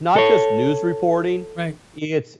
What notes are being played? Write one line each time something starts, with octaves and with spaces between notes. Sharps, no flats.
A4 C#5